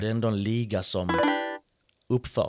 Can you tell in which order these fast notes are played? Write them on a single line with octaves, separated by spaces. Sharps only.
E4 B4 D5 D4 G4